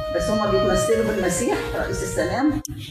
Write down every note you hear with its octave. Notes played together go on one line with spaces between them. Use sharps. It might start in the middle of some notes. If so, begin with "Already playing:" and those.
Already playing: D#5
C#5
C#5
C5
A#4
C5